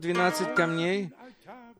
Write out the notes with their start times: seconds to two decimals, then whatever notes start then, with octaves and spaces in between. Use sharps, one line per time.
0.15 A#3
0.30 D#4
0.57 F6